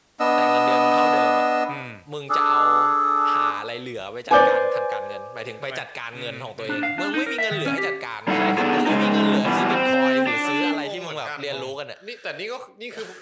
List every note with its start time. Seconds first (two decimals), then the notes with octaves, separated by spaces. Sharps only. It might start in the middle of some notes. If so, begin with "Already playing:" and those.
0.20 B3 D4 D#5 E6
2.30 D4 G#4 A4
4.31 B4 C5 D5 G#5 D6 G6
6.69 D4
6.83 F5
6.98 D4
7.14 D#4
7.26 A#4
7.38 E5
7.51 D#3
7.66 C#4
7.78 G4
8.28 G3 D#4 E4 A4 F5 F#5
8.58 B3 D4 D#4 G#4 A4
8.87 C#3 G#3 D#4
9.45 B2 E3 G3
9.74 C4
10.27 D4